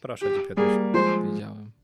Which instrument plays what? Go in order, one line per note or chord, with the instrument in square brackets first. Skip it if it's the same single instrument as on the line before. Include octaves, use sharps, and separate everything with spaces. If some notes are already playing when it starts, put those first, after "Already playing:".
[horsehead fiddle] G4
[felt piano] G3 A#3 [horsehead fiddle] G#4
[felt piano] F3 G#3 [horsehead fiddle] C5